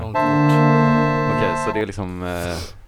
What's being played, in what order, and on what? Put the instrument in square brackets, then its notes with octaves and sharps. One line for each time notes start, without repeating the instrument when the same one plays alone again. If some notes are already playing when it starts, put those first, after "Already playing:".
[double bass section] D3 A#3 [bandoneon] C5 E5 A5